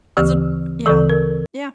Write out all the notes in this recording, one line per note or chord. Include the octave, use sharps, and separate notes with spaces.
D2 C#3 E3 G4
D2 C#3 E3 A4
A#4